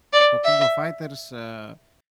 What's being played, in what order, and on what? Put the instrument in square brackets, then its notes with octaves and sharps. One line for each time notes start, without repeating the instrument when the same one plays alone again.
[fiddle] D5
E5